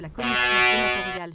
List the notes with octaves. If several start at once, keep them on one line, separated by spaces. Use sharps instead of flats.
B2